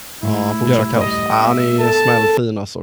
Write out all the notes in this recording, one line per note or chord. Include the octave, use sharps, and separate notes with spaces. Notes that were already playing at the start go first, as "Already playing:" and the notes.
A2 E4
G3
G3 D#5
B3 E5
A4 A5
A4